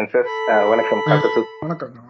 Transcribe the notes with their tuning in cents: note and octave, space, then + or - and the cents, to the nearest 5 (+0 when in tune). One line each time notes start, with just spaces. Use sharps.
A4 +0 B5 +0